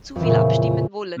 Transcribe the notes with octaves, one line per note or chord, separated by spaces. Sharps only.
F2 A#2 C#3 E3